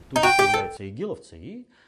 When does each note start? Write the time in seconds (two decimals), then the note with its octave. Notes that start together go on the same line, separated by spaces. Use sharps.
0.16 D#4
0.23 F#4 G5
0.39 G4
0.54 A4